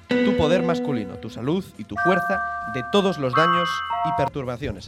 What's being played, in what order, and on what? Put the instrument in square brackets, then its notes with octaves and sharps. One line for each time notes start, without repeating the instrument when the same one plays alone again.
[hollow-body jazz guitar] B3
[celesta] F5 D6 G6
C#6 D#6 E6 G6 C7 F#7
F5 A#5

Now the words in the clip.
tu poder masculino, tu salud y tu fuerza de todos los daños y perturbaciones.